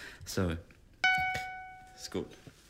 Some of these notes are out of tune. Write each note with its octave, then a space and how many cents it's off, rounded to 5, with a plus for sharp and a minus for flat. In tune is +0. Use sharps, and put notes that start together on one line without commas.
F#5 +15